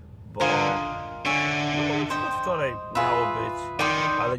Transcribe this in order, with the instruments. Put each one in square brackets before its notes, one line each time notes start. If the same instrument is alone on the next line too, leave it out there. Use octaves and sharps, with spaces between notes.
[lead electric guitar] D3 [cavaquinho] F4 A#4 D#5 G#5
[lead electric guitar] D3 [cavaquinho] C#5 E5 G#5
[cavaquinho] C5 D#5 G5
F4 G#4 B4 E5
[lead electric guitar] D#3 [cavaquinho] D5 G5 C6 D#6